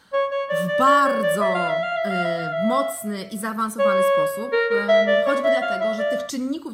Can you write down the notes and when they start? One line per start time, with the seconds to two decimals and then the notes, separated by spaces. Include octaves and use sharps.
0.13 C#5
0.31 C#5
0.49 D5
0.68 D5
0.86 D5
1.05 C#5
1.23 D5
1.41 E5
1.55 F5
1.69 E5
1.83 F5
1.97 E5
2.10 F5
2.24 E5
2.38 F5
2.52 E5
3.79 C#5
4.52 A#4
4.71 A#4
4.89 E5
5.07 D5
5.26 C#5
5.44 E5
5.62 F5
5.81 E5
5.99 D5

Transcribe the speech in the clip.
w bardzo y, mocny i zaawansowany sposób, y, choćby dlatego, że tych czynników